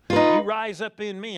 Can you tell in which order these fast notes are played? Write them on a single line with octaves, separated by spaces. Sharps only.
F4 B4 D#4